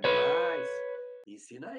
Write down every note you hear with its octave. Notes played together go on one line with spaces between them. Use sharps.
B4 C#5